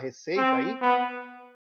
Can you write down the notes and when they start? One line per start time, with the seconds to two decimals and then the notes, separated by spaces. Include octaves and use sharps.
0.37 C4
0.81 B3